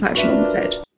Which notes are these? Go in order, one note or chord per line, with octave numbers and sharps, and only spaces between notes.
D4 F4 F#4 A#4 B4 E5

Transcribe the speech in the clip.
falschen Umfeld,